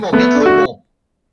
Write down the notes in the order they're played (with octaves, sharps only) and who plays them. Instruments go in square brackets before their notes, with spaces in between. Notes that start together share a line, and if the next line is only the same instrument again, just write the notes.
[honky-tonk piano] A3 [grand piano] B3
[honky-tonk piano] D4
[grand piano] F#4